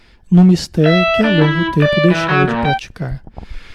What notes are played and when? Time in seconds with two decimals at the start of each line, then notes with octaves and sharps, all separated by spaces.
0.86 E5
1.24 D4
1.41 E4
1.82 D5
2.10 E3
2.29 F#3
2.48 A#2
2.65 G5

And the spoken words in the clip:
no mistério que a longo tempo deixara de praticar.